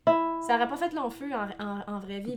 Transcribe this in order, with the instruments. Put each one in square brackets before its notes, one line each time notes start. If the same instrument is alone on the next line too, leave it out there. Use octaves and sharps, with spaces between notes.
[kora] E4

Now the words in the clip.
Ça aurait pas fait long feu en, en, en vraie vie.